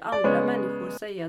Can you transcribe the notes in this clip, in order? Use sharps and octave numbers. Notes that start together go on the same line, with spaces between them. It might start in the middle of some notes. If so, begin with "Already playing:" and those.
D5
C#3 G#3 B3 C#5